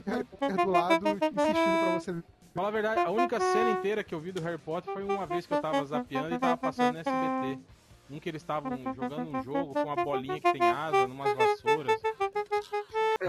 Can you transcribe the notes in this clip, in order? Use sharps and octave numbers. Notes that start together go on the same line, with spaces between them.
B3
C#4
F4
F4
E4
D#4
D#4
D4
D#4
E4
F4
F4
F#4
G4
G4
F4
D4
C#4
B3
C4
B3
C4
B3
C4
B3
C#4
C4
C4
B3
C4
B3
B3
C4
C#4
D4
F4
G4
F#4
F4
F4
G4
G#4
A4
G#4
A4
A4
A4
G4
G#4
G#4
G#4
A4